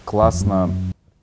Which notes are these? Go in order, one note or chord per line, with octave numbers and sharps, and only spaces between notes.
E2
F2
G2
F#2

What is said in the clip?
классно